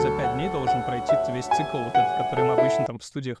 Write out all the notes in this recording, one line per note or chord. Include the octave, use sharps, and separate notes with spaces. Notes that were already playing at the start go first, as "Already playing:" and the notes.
Already playing: D2 D3 F#3 A4
F#5
F#5
E5
G#5
F#5
A4
E4